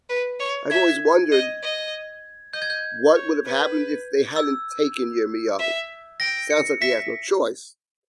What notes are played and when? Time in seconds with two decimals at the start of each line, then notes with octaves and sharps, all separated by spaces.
0.09 B4
0.39 C#5
0.70 E5 G#6
1.31 D#5
1.62 D#5
2.53 D#5 G6
2.62 G#6
2.70 G6
3.15 C#5
3.46 B4
4.36 E6
5.59 E5
6.20 G5 A#6
6.50 C#7
6.81 E5 B6